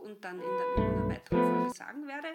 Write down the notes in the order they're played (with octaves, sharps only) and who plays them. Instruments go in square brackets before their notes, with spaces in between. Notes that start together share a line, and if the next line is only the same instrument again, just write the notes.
[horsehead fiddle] B4
[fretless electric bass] B1 G2 A3
[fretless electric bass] F3 A3 [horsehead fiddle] B3 B4